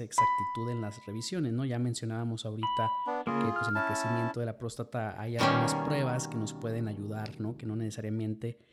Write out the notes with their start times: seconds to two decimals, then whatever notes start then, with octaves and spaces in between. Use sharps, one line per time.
0.18 B5
2.63 B5
3.07 B3 D4
3.27 C#3 A#3 F4 G#4
3.56 F6
3.75 C#4 E4 A5
5.39 B2 D#3 G3 A#3 C#4